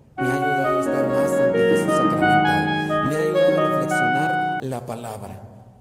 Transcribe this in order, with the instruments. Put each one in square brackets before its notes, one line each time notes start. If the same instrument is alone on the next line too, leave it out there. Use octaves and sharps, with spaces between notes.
[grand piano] C#4 F#4 [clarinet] F#5
[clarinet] F#5
[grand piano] C#4 F#4 [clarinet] D#5
[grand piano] A#3 D#4 [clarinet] C#5
[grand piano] G#3 C#4
[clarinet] C#5
[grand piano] F#3 A#3
[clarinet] C#5
[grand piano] F#3
[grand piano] F#3 A#3 [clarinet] A#4
[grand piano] D#3 G#3
[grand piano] D#3 G#3 [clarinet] D#5
[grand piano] D#3 G#3
[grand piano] D#3 G#3 [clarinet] F#5
[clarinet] G#5
G#5
D#5
A#4
C#5
[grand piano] D#3 [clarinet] C#5
[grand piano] F#3 [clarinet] D#5
[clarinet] F#5